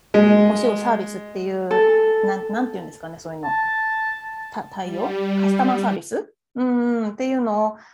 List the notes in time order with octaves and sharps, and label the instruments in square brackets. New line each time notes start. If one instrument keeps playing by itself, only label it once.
[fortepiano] G#3
[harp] A4
[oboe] A5
[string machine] G3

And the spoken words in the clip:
お仕事サービスっていうなんなんていうんですかね、そういうの。対応？カスタマーサービスうんっていうのを